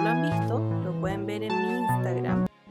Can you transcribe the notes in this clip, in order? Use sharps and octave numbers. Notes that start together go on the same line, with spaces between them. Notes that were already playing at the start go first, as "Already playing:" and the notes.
Already playing: E3 G#5
A2
E3
A2
F#3 A5
B2
F#3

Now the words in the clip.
lo han visto, lo pueden ver en mi Instagram.